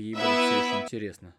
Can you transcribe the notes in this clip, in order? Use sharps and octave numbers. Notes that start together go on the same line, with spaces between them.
B3 E4 B4 E5